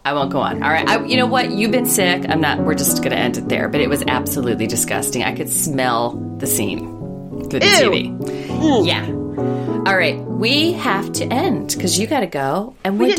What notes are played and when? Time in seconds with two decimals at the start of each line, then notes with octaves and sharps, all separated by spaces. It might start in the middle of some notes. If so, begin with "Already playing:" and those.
0.21 C#3 F#3 C#4
0.51 F#2 D3 A3
0.80 D3 A3 C#4 E4 G#4
1.10 A2 E3 A3 E4
1.39 E3 B3 E4 G#4
1.69 C#3 E3 G#3 B3
1.98 C#3 F#3 C#4 G#4
2.28 F#2 D3 G#3
2.57 E2 C#3 F#3 C#4
2.87 E3 B3 D4
3.17 D3 F#3 B3 F#4
3.46 A2 G#3 B3 F#4
3.76 E2 D3 G#3 C#4
4.05 F#2 D3 A3 D4 G#4
4.34 C#3 F#3 B3
4.64 E3 B3 D4 F#4
4.94 C#3 G#3 D4 G#4
5.24 B2 A3 C#4 F#4
5.53 B2 F#3 B3
5.82 D3 G#3 D4
6.13 G#2 E3 B3
6.42 G#2 G#3 B3 D4 G#4
6.71 G#2 G#3 B3 E4
7.01 C#3 F#3 C#4 G#4
7.31 E2 C#3 G#3 D4
7.60 A2 F#3 A3 E4 G#4
7.89 B2 F#3 B3
8.20 C#3 G#3 D4 F#4
8.49 E2 B2 F#3 A3 C#4
8.78 G#2 E3 B3 E4
9.07 E2 D3 G#3
9.37 B2 G#3 C#4 F#4
9.67 B2 A3 E4 G#4
9.96 B2 G#3 D4 G#4
10.26 B2 F#3 A3
10.56 A2 G#3 D4
10.85 E3 G#3 B3 F#4
11.15 G#2 E3 B3 E4 G#4
11.44 D3 G#3 D4 F#4
11.74 G#2 E3 G#3 B3